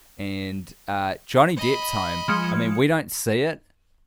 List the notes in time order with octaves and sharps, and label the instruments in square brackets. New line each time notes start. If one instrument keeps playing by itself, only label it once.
[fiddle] D#5 B5
[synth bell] F3 G#3 C#7